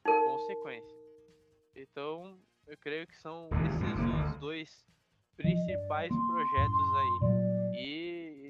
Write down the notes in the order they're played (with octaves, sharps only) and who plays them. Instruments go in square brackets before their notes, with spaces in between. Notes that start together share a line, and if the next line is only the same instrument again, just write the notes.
[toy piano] D#4 A#4
[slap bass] D#1 C#2 A#2 E3
G2 A#2 F3 G#3
F1 D3 A#3
G1 D2
[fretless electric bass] F3 [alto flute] D#5
[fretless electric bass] G2 [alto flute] D5
[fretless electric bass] A#3 C4 [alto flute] C6
[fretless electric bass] F#2 A2
[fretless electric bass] A#2 F#3 G3 [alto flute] D5